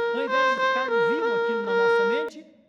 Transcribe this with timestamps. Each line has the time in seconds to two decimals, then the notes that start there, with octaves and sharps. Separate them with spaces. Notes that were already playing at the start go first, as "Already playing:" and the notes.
Already playing: A#4
0.30 C5
0.60 C5
0.91 A#4
1.21 A#4
1.67 A#4